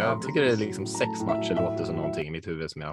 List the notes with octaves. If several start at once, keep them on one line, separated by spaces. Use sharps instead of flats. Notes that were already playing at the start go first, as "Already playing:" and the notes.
Already playing: F2 C#3 F#3 A#5 B5
A3 C6
C#3 A#5
A2
F#3
A2
A#5
A3 A5
A2
E5
F#3
A2 E5
F#3
A2
E5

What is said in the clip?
Jag tycker det är liksom sex matcher låter som någonting i mitt huvud som jag